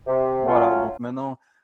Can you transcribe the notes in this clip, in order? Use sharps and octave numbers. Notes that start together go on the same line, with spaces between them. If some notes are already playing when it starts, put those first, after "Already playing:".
C3
F#3 A3 C#4 F4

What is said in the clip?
Voilà, donc maintenant,